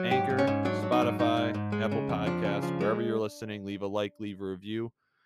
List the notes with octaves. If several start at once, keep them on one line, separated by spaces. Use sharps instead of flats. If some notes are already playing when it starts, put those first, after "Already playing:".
Already playing: F#3
G#2 G4
G#2
C#4
G#2
F#3 D4
F#3
D#4
G#2
G#2 D#4
G#2
G#2
G#3
C#3
F2
F3 D4
C#3
F3
G#3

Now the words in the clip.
Anchor, Spotify, Apple Podcasts, wherever you're listening. Leave a like, leave a review.